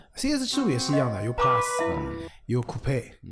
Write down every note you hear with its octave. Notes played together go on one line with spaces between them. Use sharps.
C4 F#4
D#5 C6
B4 A#5 C6 D6
E4 E5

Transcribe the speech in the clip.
CS 七五也是一样的，有 Plus，有酷配，